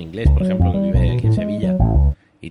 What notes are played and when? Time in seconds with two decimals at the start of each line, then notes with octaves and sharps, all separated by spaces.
0.25 C#2
0.40 F#3
0.59 F2
0.74 G3
0.94 B1
1.08 B2
1.24 A2
1.37 G#3
1.63 F#3
1.79 A1
1.94 C#2